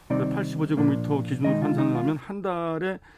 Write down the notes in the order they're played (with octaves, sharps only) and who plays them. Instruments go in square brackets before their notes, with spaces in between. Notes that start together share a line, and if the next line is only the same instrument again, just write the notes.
[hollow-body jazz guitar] C3 D#3 G3 C4 D#4 D5
A#2 F3 A#3 D4
D#3 G#3 D#4 D#5
F4
D#4
F4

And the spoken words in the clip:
85제곱미터 기준으로 환산을 하면 한 달에